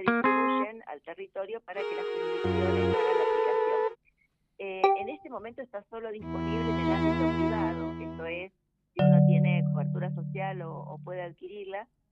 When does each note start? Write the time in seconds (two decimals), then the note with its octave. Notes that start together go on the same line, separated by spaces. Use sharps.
0.08 A#3
0.24 C4 G#4
1.76 F#4 G#4 A#4
2.44 F#2 F4
2.94 A4 B4
4.84 G4
6.23 E2 E4
8.99 D3 F#3